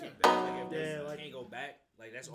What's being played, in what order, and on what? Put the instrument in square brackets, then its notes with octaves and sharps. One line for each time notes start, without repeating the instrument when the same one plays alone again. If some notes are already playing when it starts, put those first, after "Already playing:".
[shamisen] F#3 B3 D#4